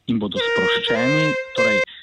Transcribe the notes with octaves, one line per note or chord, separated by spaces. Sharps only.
C5
A#4
A#4
C5
C5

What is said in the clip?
in bodo sproščeni, torej